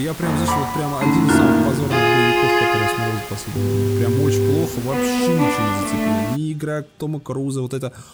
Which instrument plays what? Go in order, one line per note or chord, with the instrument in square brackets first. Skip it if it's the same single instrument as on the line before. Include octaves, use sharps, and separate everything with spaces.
[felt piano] A#1 F2
[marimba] F#5 D6 [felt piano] B5
[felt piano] G#2 D3 [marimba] A3 C4 C#4
[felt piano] A1 A#2 D#3 [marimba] F#2 F4 F#4
[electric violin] F4 G#4
[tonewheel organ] G#2 B3 G4
[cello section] B3
D4
A3